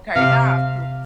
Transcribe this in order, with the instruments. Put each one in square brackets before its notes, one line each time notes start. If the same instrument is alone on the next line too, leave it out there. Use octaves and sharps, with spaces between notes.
[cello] C3 [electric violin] F5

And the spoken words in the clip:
cardápio?